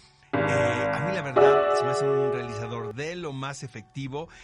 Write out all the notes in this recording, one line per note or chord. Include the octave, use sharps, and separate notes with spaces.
G#1
F#4 G#4 D5 E5 E6